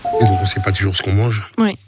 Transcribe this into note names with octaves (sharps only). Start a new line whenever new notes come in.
F5
A4
F#5